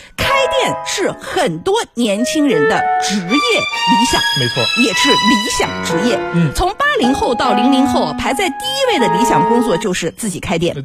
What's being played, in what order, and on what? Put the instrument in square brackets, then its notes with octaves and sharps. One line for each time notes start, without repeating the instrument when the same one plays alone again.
[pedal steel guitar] C5 D#5 E5 G#5 B5
[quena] D#5
A4
F#5
[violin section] D6
A#5
G#6
E6
B5
[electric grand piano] F#2 C#7
D2 F4 B4 A5
F4 F6
[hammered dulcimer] G#5
[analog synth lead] B3
[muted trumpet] G#5
[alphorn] A3 [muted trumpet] G#4 [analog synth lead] A#5